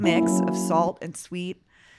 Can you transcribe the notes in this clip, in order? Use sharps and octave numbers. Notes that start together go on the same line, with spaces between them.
E4
A#3
C#4
F#3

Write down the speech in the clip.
mix of salt and sweet.